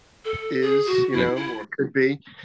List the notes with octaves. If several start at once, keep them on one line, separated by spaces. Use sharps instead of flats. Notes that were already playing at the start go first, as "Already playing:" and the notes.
A4
G#4
F#4
E4
E4